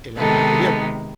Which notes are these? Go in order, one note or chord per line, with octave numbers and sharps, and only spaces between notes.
C3 D#3 G#3 B3 D#4 A4